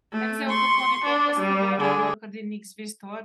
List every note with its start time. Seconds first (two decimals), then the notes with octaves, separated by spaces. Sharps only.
0.12 A3
0.48 C6 C#6
1.04 D4
1.38 G3
1.79 D3 G#4